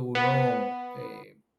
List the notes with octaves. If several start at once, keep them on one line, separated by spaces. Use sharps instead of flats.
B3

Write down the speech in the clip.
uno eh,